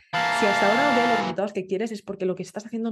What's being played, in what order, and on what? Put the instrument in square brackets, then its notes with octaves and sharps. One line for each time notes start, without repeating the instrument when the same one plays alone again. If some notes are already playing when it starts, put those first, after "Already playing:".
[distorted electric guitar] E3 A#3 [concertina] F5 A5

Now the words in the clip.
si hasta ahora no tienes los resultados que quieres es porque lo que estás haciendo